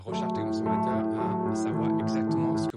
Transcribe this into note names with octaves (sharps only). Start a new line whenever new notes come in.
F#3 A3
A2
F#3 A3
A2
F#3 A3
A2
E3 A3
A2
E3 A3
A2